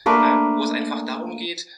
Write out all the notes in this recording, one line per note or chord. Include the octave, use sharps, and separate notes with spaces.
A3 A#3 D4 B4